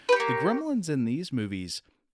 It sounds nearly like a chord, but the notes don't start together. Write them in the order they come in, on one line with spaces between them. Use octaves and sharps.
B4 G4 C#5 A#3